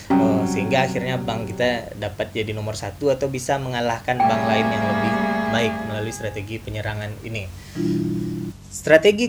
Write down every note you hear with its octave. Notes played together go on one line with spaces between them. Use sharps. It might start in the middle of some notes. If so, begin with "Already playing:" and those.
C3 F#3 G3 C#4 G5
C3 G3 A3 A#3 G#4 G5
B2 E3 G3 D4 E4 F4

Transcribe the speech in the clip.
uh, sehingga akhirnya bank kita dapat jadi nomor satu atau bisa mengalahkan bank lain yang lebih baik melalui strategi penyerangan ini. Strategi